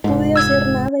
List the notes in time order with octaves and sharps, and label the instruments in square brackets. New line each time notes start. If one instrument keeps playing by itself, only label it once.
[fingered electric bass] F1 G#2
[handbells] E6 G#6